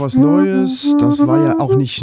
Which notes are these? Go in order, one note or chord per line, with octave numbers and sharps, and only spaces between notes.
C4
D4
C4
D4
D4
E4
G4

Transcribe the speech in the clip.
was Neues. Das war ja auch nicht